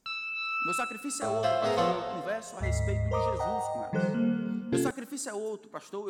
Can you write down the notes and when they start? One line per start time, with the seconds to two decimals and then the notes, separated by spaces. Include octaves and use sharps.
0.06 E6
1.22 A2
1.43 E4 F4 C5 D5
1.63 A3 B3 G#4 A#4 A#5
1.77 F3 B3 F4 A4 C#5 D5
2.60 D2 G#2 D#5 B6 C7
3.11 A#4 C5 D#5 A#5 D6 D#6
3.39 D#5 F#5 G5 A#5
3.93 D#3 F3 G3 A4 C5 F#6
4.14 G3 A#3
4.72 C3 C#4 F4 G4 A4